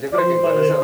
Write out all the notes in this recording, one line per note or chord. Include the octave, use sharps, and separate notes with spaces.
D5
C5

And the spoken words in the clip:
Yo creo Mi que con madre eso.